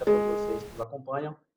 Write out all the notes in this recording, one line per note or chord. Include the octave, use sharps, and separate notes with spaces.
G#3